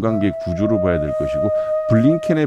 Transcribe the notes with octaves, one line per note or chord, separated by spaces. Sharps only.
E5
D#5
D#5